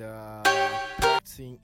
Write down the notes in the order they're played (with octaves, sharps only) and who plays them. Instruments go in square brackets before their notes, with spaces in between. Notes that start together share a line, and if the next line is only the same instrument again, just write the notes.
[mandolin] G4 C#5 G5
G4 A#4